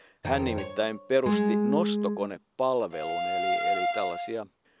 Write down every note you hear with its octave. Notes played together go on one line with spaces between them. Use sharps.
F2 D#3
C#5
G#3
F5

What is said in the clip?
Hän nimittäin perusti nostokonepalvelun, eli, eli tällaisia